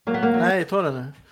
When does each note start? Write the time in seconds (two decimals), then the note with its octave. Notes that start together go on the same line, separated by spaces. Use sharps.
0.07 F#3 A#3
0.14 B3
0.23 A#3
0.34 F#3